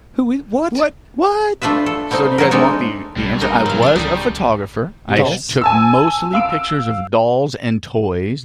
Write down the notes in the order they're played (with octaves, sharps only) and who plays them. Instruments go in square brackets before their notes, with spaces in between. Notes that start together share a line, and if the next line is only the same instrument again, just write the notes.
[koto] A3 D4 F4 B4 E5
A4
G3 A3 C4 D#4
F#3 C4 F#4 A#4
G#3 A3 D4 D#4 C#5
[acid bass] B1 [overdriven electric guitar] G2
[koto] C#3 A#3 D#4 [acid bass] A#4
[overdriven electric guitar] B2 F#3 [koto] C4 F5
[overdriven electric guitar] D4 [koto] A4 G#5
[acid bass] C#2 [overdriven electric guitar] G3 [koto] D#4 G#4
[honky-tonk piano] G#5 A5 E6
F5 E6 D7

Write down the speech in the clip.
Who is what? What? What? So do you guys want the the answer? I was a photographer. I took mostly pictures of dolls and toys.